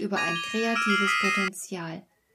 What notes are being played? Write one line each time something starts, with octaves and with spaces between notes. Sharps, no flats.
D6 G#6 A#6 D#7 F7
G7
E6 F6 D7 E7
E6 F6 C7 F#7
D#6 E6 B6 C7 D#7
D#6 A#6 C7 D#7 E7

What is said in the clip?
über ein kreatives Potenzial,